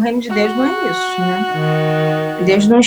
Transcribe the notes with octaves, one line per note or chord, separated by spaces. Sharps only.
F#4
D#3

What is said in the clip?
reino de Deus não é isso, né? Deus nos